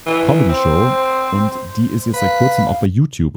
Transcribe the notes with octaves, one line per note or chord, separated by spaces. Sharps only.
E3
C4 C5
B4 F5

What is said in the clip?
Comedy-Show. Und die ist jetzt seit kurzem auch bei YouTube.